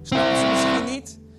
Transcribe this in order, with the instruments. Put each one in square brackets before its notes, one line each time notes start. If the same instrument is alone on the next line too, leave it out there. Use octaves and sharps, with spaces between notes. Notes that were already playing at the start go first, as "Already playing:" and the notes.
[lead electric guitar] C4 E4